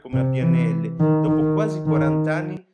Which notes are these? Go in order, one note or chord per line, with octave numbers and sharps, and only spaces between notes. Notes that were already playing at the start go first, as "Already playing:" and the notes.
C3
E3
D#3
D#3
D#3